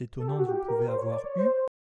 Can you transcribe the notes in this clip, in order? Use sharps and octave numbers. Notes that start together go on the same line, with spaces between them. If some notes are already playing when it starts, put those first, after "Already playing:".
A4
G4
F#4
G4
G4
A#4
A#4
C5
C#5
D5
C#5
C5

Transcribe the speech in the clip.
étonnantes vous pouvez avoir eues,